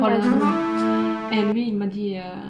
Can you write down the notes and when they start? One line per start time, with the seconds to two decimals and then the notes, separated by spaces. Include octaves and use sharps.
0.23 B3
0.32 C#4
0.40 D4
0.49 A3 E4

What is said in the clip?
Pologne, ouais. oui. Et lui, il m'a dit, euh,